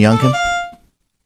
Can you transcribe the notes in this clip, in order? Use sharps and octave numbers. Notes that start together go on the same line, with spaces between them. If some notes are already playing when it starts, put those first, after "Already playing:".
A4
D5
F5